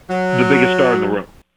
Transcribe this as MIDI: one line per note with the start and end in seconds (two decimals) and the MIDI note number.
0.10 1.17 54